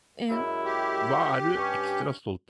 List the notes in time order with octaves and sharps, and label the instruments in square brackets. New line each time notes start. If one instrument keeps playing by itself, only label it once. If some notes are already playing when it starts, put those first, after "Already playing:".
[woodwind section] F#2 G#3 E4
[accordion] G4
[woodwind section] G2 C#4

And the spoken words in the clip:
Ja. Hva er du ekstra stolt